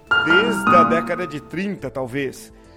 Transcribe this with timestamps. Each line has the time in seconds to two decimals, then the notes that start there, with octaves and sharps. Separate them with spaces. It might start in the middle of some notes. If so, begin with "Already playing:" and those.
0.11 F6
0.29 C2 F6
0.67 A#2 D#6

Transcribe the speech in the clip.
desde a década de 30, talvez.